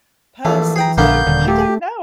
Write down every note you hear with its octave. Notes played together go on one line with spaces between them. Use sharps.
A#1 E3 A3
G#4 G5 A#5
A#1 D3 A#3 B3 C#4 G6
D#1 D3
A3 G4